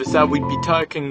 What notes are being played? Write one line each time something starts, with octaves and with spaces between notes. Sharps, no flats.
F2 C3 E3 A3 A5
B5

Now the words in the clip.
is that we'd be talking